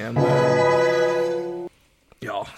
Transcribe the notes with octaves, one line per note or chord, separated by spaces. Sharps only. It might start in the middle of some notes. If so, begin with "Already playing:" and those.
C#3 F3 F#3 E4 B4 D#5 G#5 B5